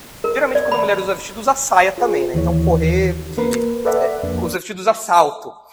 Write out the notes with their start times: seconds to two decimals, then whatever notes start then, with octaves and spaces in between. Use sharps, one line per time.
0.24 A#4
0.55 D5
0.72 B5
1.98 F4 G#4
2.34 D#2 E3 C#5
3.38 A#3 A#4 B4
3.85 A4 B4 D5 E5 F#5 B5
4.23 F2 A#3 D4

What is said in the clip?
Geralmente quando a mulher usa vestido, usa saia também, né? Então correr de... É, usa vestido, usa salto.